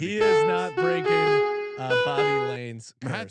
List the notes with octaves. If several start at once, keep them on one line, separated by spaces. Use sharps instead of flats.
A4
F#4
G#4
B4
G#4